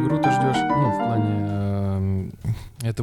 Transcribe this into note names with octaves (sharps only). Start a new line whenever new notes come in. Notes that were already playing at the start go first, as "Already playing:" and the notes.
Already playing: D#3
D4
G3 G5
A#3
D#3 F#5
D4 B5
G3 A5
A#3 F5
D#3